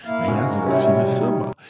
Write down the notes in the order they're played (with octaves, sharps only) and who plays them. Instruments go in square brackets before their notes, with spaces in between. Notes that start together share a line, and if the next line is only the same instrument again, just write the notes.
[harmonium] A#3 E4 F5
[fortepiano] G#2 C#3 C#4 [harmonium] G#3 F#4
[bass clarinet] A#4
[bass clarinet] C3 [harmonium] G3 [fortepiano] C#4 E4 C#5
[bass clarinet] B2
D#4